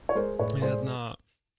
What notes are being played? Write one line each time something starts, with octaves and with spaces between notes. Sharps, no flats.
C#5
G#3 A#4 C5
A2 B4 C#5
G#3 C5 D5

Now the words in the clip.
Hérna